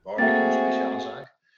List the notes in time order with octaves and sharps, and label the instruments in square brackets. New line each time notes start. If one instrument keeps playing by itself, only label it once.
[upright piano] A3 A#3 [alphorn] C4 [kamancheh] F#4 G#4 [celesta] E5 G5 A6